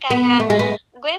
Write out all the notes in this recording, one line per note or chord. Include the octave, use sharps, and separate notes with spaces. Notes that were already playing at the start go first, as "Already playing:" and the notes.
B3
A3
G#3
B3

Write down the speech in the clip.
kayak gue